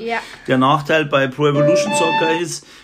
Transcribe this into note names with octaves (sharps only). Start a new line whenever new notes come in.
D5
A5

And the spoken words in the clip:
Ja. Der Nachteil bei Pro Evolution Soccer ist,